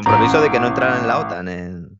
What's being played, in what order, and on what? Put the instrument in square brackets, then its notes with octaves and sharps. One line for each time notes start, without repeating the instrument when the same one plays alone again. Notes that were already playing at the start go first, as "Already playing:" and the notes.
[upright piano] A1 D7 [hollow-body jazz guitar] A#5